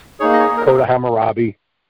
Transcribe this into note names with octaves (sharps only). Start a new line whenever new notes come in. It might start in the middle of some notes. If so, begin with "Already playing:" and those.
A#3 D#4 G#4 C#5
D#5
C#5
A#4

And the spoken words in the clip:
Code of Hammurabi.